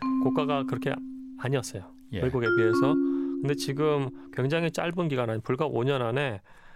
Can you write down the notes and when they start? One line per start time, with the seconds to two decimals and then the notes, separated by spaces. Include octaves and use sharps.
0.02 C4
2.46 F4
2.73 C#4